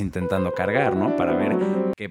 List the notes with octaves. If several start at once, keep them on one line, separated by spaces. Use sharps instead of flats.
B4
C5
B4
B4
G4
F#4
E4
D4
C4
B3
A3
F#3
G3
C4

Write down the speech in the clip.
intentando cargar, ¿no? Para ver qué